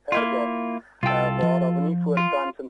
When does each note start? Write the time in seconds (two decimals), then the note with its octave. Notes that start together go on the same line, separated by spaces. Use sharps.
0.12 A#3 E4 F4
1.03 C2 F4 A4 G5
1.43 F3
2.17 F4